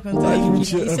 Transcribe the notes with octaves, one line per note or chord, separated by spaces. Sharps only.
D#3 F#3 G3 A#3
D3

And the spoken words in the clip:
quando Vladimir Isso